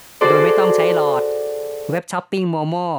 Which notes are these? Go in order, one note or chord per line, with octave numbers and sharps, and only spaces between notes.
F#4 G#4 A4 C5 D5